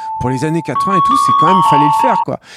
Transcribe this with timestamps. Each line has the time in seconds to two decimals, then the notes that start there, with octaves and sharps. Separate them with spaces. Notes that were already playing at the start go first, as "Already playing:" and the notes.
Already playing: A5
0.75 C#6
0.93 C#6
1.11 D6
1.29 C#6
1.39 C#6
1.47 A#5
1.65 A5
1.99 A#5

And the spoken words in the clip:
Pour les années 80 et tout, c'est quand même, fallait le faire, quoi.